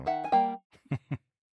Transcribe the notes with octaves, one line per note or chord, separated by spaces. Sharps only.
D#3 E5 F#5
G#5
G3 A#3 G5